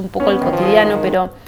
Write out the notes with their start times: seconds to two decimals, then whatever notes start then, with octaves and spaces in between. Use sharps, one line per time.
0.20 B3 C#4
0.41 D#3
0.52 F3
0.62 G#4
0.83 D#3 G#3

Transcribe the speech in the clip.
un poco al cotidiano, pero